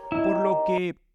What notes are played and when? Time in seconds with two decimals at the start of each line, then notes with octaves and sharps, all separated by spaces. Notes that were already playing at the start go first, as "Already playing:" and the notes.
Already playing: G4 A#4 C#5
0.12 D#4 E4
0.32 G4
0.51 A#4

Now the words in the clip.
Por lo que,